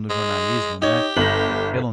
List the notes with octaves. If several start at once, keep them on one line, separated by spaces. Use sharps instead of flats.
G#3
D#4 G4 C#5
G1 A#6 F#7